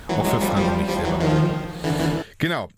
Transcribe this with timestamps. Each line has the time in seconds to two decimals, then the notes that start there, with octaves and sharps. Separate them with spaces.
0.09 E3 F#3
0.25 F#3 G#3
0.41 F3 G3
0.57 F3 G3
0.88 F3 G3
1.04 E3 F#3
1.20 D#3 F3
1.84 D3 E3
2.00 D3 E3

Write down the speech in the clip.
auch für Frank und mich sehr beeindruckend. Genau.